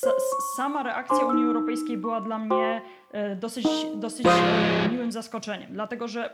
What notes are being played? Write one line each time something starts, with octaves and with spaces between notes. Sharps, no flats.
C5 C#5 C6
C#6
D4 C5 G#5 C6 D6
D#4 E6
C#6
F#4 C5 G5 C6 D6
D#4
F3 G#3 F4 C5 D#6